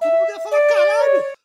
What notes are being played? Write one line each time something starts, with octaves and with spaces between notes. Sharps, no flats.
E5
D5
D5
C#5